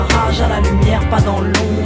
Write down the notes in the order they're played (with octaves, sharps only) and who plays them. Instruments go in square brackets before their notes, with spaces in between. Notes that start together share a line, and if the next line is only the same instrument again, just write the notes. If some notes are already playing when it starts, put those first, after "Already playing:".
Already playing: [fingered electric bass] C#2
B2 D#3
C#2 E3
C#2
B2
C#2